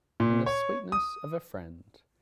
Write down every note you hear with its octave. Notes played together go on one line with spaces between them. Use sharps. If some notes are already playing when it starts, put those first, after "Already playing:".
A#2
C#5
D#6